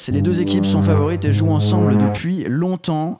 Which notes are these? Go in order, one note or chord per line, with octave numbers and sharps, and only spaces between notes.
G2
G2
G#2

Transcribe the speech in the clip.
Les deux équipes sont favorites et jouent ensemble depuis longtemps.